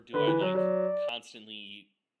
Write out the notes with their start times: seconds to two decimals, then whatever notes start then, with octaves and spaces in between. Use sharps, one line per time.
0.14 D3 B4
0.27 E3
0.41 F#3
0.55 F#3 D5